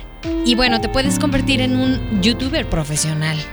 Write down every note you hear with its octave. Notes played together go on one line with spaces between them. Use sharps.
E4
A2 G#4 G5 A5
F#3 C4 D4
D2 G#2 C5
F2 B2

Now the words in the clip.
Y bueno, te puedes convertir en un youtuber profesional.